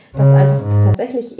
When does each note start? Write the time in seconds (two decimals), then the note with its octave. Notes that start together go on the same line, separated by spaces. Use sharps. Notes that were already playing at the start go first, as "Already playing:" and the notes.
0.16 C#3
0.63 G#2